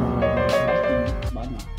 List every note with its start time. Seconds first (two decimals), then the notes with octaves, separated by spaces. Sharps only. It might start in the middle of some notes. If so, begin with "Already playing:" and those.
Already playing: A#1 A#2 F#3
0.22 C#5 D#5
0.37 C5 D5
0.52 C#5 D#5
0.68 C5 D5
0.83 C5 D5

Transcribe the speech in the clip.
orang lain itu. pasti banyak